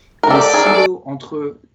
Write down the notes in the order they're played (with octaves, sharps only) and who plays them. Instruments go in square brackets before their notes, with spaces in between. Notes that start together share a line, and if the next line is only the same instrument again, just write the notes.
[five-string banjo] A#4
[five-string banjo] G4 A4 [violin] D5
[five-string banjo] G#4 A#4
A4